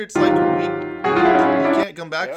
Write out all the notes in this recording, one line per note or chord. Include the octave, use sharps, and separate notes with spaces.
G#2 D#3 F#3 F4 G4
A2 F#3 F#4 G#4
F4
E4
C#4 D#4
D4 E4